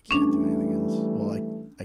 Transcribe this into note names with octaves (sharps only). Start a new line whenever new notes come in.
E3 G3 A3 C#4 D4